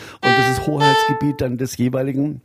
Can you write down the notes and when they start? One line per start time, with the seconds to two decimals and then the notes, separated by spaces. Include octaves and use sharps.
0.24 G4
0.81 A4